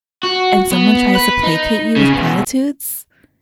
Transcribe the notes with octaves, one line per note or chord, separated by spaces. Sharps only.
F#4
B3
B4
D#4
C#3
E2 B2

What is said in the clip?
and someone tries to placate you with platitudes,